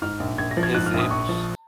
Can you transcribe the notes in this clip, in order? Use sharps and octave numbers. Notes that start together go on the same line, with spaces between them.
G#2 F6
A#1
A#1 G#6
A#6
F3
G#6
G#2 F#6
F6
A#1
D#6
A#1 C#6
F3